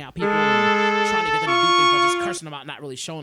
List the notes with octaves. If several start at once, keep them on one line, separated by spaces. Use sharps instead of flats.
G#3 A4
F4 C#6